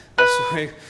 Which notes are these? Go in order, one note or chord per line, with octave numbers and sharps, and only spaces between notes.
B4